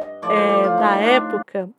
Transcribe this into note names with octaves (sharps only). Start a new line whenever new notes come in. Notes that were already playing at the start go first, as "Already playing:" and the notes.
Already playing: G2 D#5
A2 F3 D5
C5
D5
F4
D#4
D4